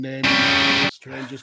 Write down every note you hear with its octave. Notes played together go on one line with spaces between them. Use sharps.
C#3 G3